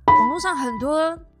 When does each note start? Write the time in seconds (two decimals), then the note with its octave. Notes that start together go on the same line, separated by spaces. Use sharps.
0.08 B5